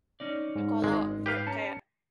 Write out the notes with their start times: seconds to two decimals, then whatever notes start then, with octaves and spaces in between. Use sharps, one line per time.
0.20 C#4 D#4 D5
0.55 G#2
0.82 G#1 G#3
1.26 G4 B4 F5
1.47 C#4 A5 A#5